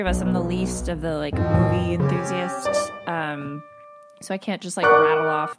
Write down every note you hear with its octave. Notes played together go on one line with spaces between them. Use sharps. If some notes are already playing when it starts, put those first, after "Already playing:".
B1
F2 G#2 B2 F3 C4
F2 A2 D#3
C#3 C4 C#4 G4
D5
A#4 D5 F#5 C#6 D6 F#6